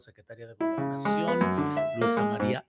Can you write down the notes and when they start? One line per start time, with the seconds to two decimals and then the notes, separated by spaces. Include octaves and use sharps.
0.60 E4
0.78 C#3
1.05 G#3
1.28 B3
1.41 F#2
1.58 D3
1.77 E5
2.01 A#3
2.17 G#3
2.40 G#2